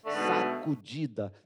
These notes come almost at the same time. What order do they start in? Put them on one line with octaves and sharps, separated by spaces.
A3 D3 G#2 B3 B2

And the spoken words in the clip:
sacudida,